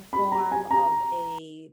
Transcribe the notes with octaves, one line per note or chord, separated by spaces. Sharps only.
B5
A#5
G#5
A#5